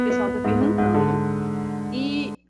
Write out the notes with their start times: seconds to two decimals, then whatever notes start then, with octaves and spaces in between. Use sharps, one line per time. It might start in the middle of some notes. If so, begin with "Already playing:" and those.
Already playing: B3
0.10 B3
0.27 B3
0.44 G#2
0.61 G#2
0.78 G#2
0.94 D3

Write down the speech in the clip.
pessoal tá perguntando. E